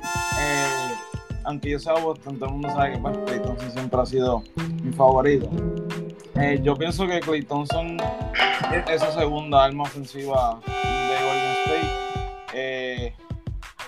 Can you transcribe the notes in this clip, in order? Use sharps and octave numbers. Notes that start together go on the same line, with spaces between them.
F4 A5
D3 F#3 F5 A5
G#3 G4 D#5
E3
D2
E3 F3 G#3
C#3 F3 A#3 C4
F5
A3 B3
B3 G4
C4 F4
D#3
D#4 D#5
G4 F#5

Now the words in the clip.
Eh, aunque yo sea Boston, todo el mundo sabe que pues, Clay Thompson siempre ha sido mi favorito. Eh, yo pienso que Clay Thompson es esa segunda arma ofensiva de Golden State. Eh,